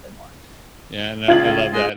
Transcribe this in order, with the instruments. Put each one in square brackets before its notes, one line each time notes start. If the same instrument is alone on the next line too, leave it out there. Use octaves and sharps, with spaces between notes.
[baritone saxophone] C#2 [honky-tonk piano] F4 G#6 F#7
[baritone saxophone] G#3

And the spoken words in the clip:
bit more. Yeah, and I, I love that,